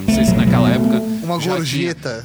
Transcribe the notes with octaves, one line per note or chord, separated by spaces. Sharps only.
C#2 A3
B2 F#3
B2 F#3
B2 A3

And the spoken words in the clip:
Não sei se naquela época. Uma já gorjeta.